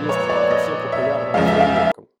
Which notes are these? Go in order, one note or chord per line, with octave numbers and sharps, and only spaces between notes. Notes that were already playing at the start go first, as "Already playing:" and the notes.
Already playing: A#2 F3 G#3 B3 B4
C#5
D5
D#5
E5
E2 C#3 F3 G#3 F5
E5
F5
E5